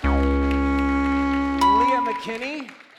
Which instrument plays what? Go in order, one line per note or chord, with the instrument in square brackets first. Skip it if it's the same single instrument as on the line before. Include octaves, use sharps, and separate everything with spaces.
[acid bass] C#2 [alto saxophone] C#4
[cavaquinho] B5